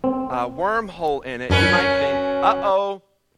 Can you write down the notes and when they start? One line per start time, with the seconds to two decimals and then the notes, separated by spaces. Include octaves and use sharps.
0.04 C4
1.50 F#2 F#3 C#4 B4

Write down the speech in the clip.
a wormhole in it, you might think, uh oh,